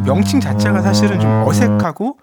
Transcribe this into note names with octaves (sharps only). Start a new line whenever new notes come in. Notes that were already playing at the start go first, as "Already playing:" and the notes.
Already playing: G2
G#2
G#2
A2
G#2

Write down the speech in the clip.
명칭 자체가 사실은 좀 어색하고